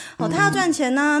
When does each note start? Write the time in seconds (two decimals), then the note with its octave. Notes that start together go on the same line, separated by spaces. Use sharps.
0.20 E3 E4
0.37 D#3 D#4
0.53 C4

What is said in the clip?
哦，他要赚钱呐。